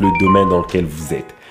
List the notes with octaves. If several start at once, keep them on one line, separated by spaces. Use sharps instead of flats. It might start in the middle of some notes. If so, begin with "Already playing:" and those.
A#5
D7
C6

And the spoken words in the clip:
le domaine dans lequel vous êtes,